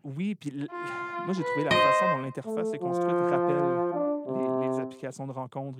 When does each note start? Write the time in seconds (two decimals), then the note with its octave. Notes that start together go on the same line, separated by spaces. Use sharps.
0.71 F4
1.40 B4
1.71 C5 D#5
2.45 A3
2.82 F3
3.94 D4
4.27 C3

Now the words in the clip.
Oui, puis moi, j'ai trouvé la façon dont l'interface est construite rappelle les, les applications de rencontres.